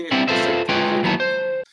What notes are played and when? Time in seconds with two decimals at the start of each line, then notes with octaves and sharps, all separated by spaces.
0.11 G3 B3 C4 D4 E4
0.28 F4 A4 B4 C5 E5
0.69 G#3 F4 B4 C#5 G5
1.03 D#2 F#3 B3 E4 A5
1.20 C5